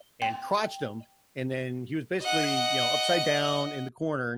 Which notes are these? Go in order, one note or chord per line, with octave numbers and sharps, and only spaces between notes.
G5
D#5 F#5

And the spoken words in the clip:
and crotched him, and then he was basically you know upside down in the corner.